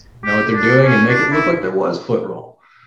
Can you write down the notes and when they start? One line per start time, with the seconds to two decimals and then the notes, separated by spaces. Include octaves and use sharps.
0.24 G4
0.55 D4
0.85 C#4
1.09 D4
1.32 E4